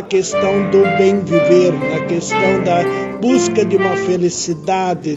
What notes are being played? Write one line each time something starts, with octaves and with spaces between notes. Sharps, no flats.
G2 D3 G3 D5
F5
D3 G3 C4 D5
C5
C3 G3 D4 A4
G4
A2 F3 A3 F4
G4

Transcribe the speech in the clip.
questão do bem viver, na questão da busca de uma felicidade,